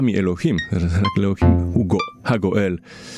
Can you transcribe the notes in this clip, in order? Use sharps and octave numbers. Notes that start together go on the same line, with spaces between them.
A#6
C6
F2
D6